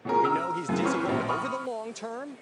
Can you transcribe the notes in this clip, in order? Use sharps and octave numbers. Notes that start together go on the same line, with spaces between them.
B2 F3 C#4 G#4 A#4
A#5 E6 F6
F#2 C#3 E3
C4 C#4 E4 B4 C#6 F6
A#1 B2 G4
B5 C#6 D#6 F6